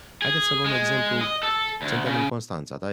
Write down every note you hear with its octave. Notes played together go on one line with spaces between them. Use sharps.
G#4
G#3
D#5
A4
D2
C#3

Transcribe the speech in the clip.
Haideți să luăm exemplu, suntem în Constanța, da?